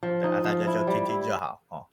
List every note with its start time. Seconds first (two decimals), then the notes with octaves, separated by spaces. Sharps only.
0.03 F3
0.24 D#4
0.45 F3
0.67 E4
0.87 G3
1.09 E4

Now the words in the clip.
对啊，大家就听听就好哦。